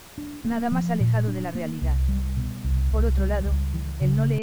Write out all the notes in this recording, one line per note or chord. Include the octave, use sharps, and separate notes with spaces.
D4
A#3
F3
A#2
D4
A#3
C2
G3
B2
C2
C2
G3
C#2
E3
C#3